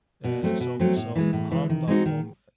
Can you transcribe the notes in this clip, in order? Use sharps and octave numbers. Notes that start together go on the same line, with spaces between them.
B2
F#3 A3 C4
B2
F#3 A3 C4
A2
E3 G#3
A2
E3 G#3
D#3
G#3 C4 D#4 F#4
D#3